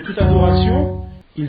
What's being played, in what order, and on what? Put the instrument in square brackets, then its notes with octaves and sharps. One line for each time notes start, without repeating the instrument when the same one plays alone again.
[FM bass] C#2 [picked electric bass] F#2 D3 [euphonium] F#3